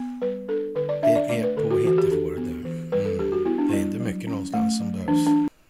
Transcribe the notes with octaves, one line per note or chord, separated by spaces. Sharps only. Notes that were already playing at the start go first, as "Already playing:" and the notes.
Already playing: B3
G3 B4
D4 A4
D3 B4
D5
D4 E5
D5
A3 D5
B4
D3 A4
F#4
E3 F#4
G4
D4 A4
B3
E3
G3 B4
A4
D4 G4
F#4
B3 E4
D4
G3 E4
F#3
C#4
A3
F#3
E3 D4
D4